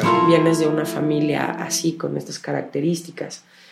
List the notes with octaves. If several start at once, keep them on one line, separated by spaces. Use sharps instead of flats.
F3 A3 E4 F4 A4 A#4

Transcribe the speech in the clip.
vienes de una familia así, con estas características.